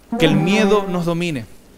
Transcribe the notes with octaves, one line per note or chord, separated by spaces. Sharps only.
A#3
B3
C#4
G3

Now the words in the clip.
que el miedo nos domine.